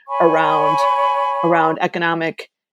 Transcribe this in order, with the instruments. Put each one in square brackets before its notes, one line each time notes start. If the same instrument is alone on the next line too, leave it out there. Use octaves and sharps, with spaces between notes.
[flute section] C#5 G#5 B5 C#6